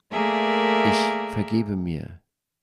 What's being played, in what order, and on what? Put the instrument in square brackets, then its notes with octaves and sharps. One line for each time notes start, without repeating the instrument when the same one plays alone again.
[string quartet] A3 A#3 G#4 A#4 D5 E5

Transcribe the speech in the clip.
Ich vergebe mir